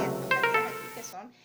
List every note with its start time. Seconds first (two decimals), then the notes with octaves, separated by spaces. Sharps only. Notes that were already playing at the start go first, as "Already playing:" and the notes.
Already playing: C#2 C3 F#3 A3
0.31 C5
0.44 A#4
0.54 A4